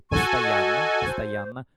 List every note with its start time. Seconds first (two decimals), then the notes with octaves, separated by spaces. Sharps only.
0.11 F#4 A4 G#5 C#6
0.44 D#5
1.06 C5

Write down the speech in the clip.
постоянно, постоянно